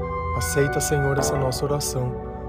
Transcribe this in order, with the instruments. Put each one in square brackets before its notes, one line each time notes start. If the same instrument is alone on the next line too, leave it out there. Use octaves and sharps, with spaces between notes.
[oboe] C6
F#5
[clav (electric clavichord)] D2 C3
E5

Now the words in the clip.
Aceita, Senhor, essa nossa oração,